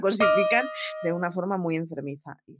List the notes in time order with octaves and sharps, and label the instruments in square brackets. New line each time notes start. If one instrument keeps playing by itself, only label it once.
[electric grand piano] D#5 D6 F6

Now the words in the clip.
cosifican de una forma muy enfermiza.